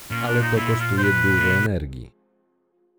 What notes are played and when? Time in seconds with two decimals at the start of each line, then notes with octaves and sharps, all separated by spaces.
0.10 A#2 C#4
0.26 D4
0.41 D#4
0.56 A#2 E4
0.80 F4
0.98 C5
1.03 B4
1.40 A#2
1.50 B2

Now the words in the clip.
Ale to kosztuje dużo energii.